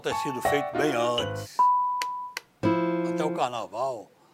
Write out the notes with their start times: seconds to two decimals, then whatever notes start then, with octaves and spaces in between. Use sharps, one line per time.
0.10 G#5 A5 C#6
0.45 D5 E5 F#5 G5 C#6 A#6
0.73 D#4 F4 F#4
1.18 G#1 B4 F#7
1.59 B5
2.63 F3 E4